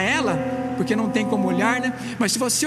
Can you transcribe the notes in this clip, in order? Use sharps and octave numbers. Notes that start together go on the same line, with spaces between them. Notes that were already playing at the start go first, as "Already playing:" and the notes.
B3 C4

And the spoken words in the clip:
ela, porque não tem como olhar, né? Mas se você